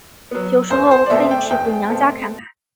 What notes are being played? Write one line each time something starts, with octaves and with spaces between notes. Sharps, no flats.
F#3 B3
E2 C5
C5
D5
B2 A3 C4 E5
G5
E2 G5
B2 A3 C4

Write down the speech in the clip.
有时候他一提回娘家看看，